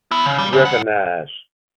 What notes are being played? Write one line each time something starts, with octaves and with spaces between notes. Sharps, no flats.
B3 E4
C#3
G3
C#3
C2 F#5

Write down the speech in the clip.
Recognize.